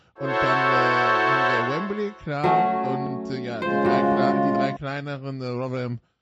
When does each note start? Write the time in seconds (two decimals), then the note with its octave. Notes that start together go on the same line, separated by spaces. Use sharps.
0.18 E4 F#4 A4 C5 C#5
2.44 F#3 A3 C#4
3.62 C#3 G#3 F4 C5
3.85 G3 F#4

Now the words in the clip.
und dann äh, haben wir Wembley, klar, und äh, ja, die drei die drei kleineren, äh, Rotherham,